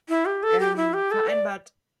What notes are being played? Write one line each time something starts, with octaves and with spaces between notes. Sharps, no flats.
E4
G4
A4
G4
E4
G4
A4
D5